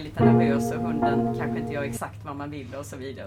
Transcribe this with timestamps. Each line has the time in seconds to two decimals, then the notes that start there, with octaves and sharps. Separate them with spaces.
0.19 B2 A#3 F4 G#4
1.02 B2 A#3 F4 G#4